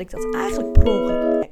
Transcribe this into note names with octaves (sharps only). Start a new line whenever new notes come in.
B3 A4
E4 G#4 C#5 E5
B3 B4
D#5
E4 G#4 C#5 E5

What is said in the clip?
ik dat eigenlijk per ongeluk